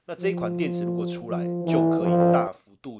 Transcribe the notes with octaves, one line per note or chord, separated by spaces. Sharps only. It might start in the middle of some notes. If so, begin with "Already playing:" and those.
F3
F3
E3
F3